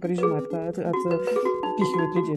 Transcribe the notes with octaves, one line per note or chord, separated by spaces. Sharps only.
B4
G#4
F#4
B4
B4
G#4
F#4
D#4
F#4
F#4
D#4
F#4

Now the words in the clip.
по резюме от, от, от, отпихивают людей.